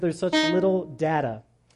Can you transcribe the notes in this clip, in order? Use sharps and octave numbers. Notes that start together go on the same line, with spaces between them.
D#4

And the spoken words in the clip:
there's such little data.